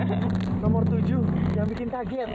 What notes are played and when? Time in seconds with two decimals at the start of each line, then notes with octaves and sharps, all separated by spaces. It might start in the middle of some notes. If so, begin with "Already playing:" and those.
Already playing: G#2 F#3 B3
0.65 F#2 D#3 F#3 A#3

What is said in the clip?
nomor 7 yang bikin kaget.